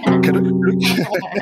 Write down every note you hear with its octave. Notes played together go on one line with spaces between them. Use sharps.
F#2 C3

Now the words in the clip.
kan, du, kan, du,